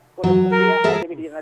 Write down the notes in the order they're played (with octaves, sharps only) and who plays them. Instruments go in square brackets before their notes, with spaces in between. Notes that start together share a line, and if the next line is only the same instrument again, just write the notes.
[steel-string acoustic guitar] F#3
[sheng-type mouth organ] A#4
[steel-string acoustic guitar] G#4 A4 E5